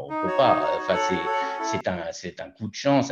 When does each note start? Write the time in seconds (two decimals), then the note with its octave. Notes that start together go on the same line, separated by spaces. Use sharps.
0.10 D#4
0.27 F#4 C#5
0.43 D#4
0.60 F#4 C#5
0.76 F#4
0.92 A4 C#5 F#5
1.09 F#4
1.25 A4 C#5 F#5
1.42 C#4
1.58 E4 A4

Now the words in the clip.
On peut pas. Enfin, c'est c'est un c'est un coup de chance.